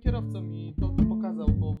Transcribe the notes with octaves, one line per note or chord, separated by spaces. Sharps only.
A2 D3
F#1 C#4
A3 F4
G#1 F#2